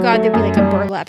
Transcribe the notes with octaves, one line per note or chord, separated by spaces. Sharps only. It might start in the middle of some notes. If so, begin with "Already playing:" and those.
Already playing: F#3
A3
F#2
G3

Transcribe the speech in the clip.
God, there'd be like a burlap